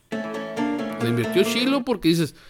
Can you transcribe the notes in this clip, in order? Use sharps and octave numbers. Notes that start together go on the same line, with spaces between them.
A3 C#4
E3
A3 C#4
C#3 A#3 D4
A3 C#4
E3
A#3
A#2 A3
A#3
F3